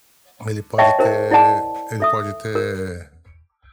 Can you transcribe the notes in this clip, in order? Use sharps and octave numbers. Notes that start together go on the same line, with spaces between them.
C#5 D#5 E5 G5 A5 C#6
E4 A#4 C5
E4 D5 D#5 F#5 A5
A4 E5 D#6
A#4